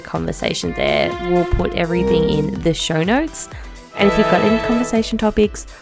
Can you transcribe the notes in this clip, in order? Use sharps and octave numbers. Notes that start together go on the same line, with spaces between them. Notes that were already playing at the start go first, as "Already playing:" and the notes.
F4
C2 A#4
E3 E4 A4 D#5 E5 A5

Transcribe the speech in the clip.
conversation there. We'll put everything in the show notes. And if you've got any conversation topics